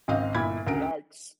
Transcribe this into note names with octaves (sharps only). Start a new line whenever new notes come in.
G#1 C#2 C4 D#5 F5
G1 A#2 E4 B5 G#6
D2 C#3 A#4 D7